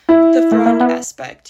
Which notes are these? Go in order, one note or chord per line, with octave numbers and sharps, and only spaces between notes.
E4
A3
A#3
B3